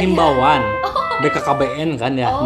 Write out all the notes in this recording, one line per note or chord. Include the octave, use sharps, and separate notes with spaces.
C5
E5
D5